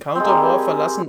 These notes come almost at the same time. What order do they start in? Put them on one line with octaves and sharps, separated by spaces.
C4 G#3 A#3 G3